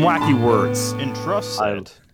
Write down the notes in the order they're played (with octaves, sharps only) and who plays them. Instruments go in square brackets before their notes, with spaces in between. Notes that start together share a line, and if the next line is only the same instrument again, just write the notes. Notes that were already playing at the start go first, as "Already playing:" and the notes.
Already playing: [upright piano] D4
B5
A2 A5
B3